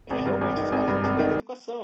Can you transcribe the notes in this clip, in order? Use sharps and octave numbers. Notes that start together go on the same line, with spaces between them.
G#1
G2
G#1
D#3
G#1
G2
G#1
D#3